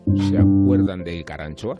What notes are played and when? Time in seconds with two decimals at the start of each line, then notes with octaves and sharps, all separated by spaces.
0.07 G2
0.38 G2